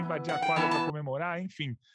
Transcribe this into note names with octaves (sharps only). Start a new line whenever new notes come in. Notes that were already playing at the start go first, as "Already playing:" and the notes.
Already playing: E3 B3 E4
F#5
G5
E3 B3 E4 A5
A5